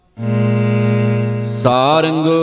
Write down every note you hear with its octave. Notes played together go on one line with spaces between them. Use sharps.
A#2 G#3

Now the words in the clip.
ਸਾਰੰਗ